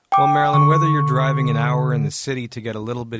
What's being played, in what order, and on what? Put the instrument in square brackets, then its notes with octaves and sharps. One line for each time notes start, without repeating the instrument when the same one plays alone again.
[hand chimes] G5 D6
[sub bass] D3 [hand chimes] C#6